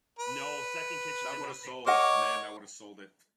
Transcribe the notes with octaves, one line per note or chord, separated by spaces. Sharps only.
B4
A#4 C#5 D#5 F#5 D6